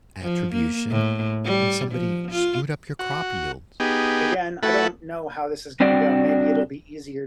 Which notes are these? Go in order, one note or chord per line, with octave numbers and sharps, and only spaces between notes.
F3
A#3
A2
G3
F3
F4
F#4
B3 D#4 G4 G#4
A3 E4 F#4 A4 B4
G3 C4 D4 F#4 D5 G5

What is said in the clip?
attribution and somebody screwed up your crop yields. Again, I don't know how this is going to go. Maybe it'll be easier